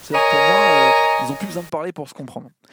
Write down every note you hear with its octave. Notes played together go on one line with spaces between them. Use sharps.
A#4 C#5 D#5 G#5 A#5